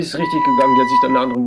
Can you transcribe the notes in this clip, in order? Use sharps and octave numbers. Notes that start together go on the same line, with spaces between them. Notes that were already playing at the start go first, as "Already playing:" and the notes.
B5